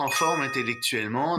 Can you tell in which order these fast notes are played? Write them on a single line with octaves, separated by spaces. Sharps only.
D#7 A#6 D#6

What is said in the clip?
en forme intellectuellement,